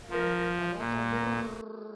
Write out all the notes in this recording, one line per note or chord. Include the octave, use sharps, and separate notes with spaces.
F3 A#4
A#2
A#4